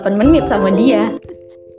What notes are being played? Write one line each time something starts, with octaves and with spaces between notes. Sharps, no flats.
G#1 D#2 C#3 E4 C5 E6
C#4 G4 F#5 G#5
A4 B4 B5 C6 G6
E4 F4 G#4 A#4 B4 D#5
C#4 E4 C5